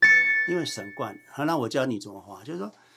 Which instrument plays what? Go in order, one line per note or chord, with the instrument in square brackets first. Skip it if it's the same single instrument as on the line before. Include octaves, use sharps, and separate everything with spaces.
[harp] A6 C#7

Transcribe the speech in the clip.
因为省惯。好，那我教你怎么花，就是说